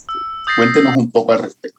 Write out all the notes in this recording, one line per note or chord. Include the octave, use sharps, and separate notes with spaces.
E6
D#6 G6 A6 A#6 C7